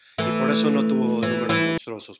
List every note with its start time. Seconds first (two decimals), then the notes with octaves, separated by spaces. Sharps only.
0.18 E3 A3
1.23 E3
1.49 E3